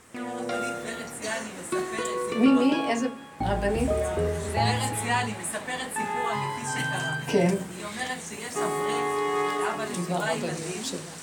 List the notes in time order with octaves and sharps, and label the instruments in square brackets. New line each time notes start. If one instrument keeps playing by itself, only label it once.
[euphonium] A#2 [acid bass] B3
[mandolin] F5
[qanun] F#4
B4
D5
C#4
G#5
[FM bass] A1 [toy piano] G5
[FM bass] D2
[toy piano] A4 D#5
[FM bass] E2 [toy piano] G#4
[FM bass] A2 [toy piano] G#5
[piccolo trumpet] G#4 [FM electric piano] A5
[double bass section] C#3 [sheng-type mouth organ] B5 C6
[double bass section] C3 D#3 [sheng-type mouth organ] G5 [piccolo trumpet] G6
[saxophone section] D3 F#4 G#4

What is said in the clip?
הרבנית ורד ציאני מספרת סיפור... מי, מי? איזה רבנית? ורד ציאני מספרת סיפור אמיתי שקרה. כן. היא אומרת שיש אברך, אבא לשבעה ילדים,